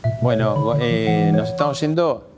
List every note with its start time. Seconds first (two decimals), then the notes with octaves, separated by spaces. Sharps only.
0.04 A#2 E5
0.21 B2
0.30 C#5
0.39 B2
0.56 D3 B5
0.73 D3
0.81 D6
0.91 E3
1.07 E3 F#5
1.34 C#5
1.59 C#6